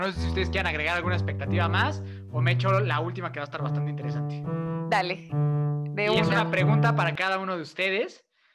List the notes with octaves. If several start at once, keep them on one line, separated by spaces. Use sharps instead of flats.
E2
G2
G2
B2
D3
D3
E3
D3
E3
D3